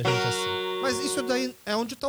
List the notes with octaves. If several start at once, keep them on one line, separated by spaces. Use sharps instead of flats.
F#3 A#4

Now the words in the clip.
a gente é assim. Mas isso daí é onde tá